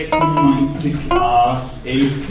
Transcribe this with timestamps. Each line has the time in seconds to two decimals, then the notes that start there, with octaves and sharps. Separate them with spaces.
0.12 D#4
0.21 E4
0.37 E4
1.11 F4
1.16 F#4